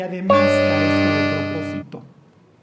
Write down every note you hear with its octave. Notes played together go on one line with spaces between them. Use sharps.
G2 D4 C#5 D#5